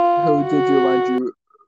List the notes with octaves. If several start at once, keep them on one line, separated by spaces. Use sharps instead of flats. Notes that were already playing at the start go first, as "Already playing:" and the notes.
Already playing: F4
F#4